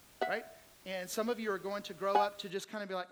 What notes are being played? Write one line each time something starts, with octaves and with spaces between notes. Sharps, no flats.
E5 F#5
F#5 G#5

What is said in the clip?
right? And some of you are going to grow up to just kind of be like,